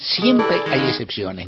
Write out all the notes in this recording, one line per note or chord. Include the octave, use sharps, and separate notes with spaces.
B2 G#3
E3 G4 A4 D5
G#4 A#4 D5
D#3 G#3
B3 F5